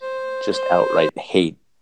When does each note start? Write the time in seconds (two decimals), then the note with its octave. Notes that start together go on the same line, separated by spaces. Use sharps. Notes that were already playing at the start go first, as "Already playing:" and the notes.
Already playing: C5
0.53 C5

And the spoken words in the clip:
just outright hate.